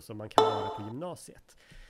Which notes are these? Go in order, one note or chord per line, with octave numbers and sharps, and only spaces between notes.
A4